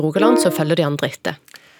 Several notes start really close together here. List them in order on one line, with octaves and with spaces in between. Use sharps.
A#4 D#4 F4